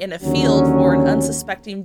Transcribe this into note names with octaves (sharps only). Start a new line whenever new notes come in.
D#2 D3 F#3 C#4